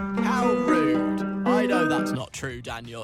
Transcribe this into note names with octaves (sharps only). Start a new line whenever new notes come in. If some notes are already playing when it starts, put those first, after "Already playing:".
Already playing: G3
A#3
B3
D#4
G3
G3
B3
D#4
G3